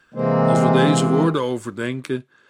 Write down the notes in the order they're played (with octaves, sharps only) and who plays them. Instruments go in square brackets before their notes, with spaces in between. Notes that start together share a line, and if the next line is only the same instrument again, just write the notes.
[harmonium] C3 E3 G#3 A#3 C4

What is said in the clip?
Als we deze woorden overdenken,